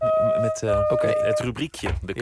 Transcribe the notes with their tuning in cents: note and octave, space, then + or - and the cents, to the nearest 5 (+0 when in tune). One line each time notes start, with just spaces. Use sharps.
D#5 +30
D#5 -35